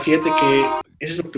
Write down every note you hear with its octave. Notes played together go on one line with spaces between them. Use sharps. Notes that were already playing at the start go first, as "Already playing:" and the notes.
Already playing: F4
D#4
G4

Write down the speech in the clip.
Fíjate que es,